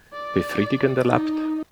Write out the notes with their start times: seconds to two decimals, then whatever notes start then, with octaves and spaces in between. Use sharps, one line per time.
0.13 D5
1.10 D#4